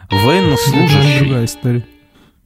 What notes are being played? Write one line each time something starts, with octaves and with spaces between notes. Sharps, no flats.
A#4
A4
G#4
D4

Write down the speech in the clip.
наверное, Военнослужащий. другая история.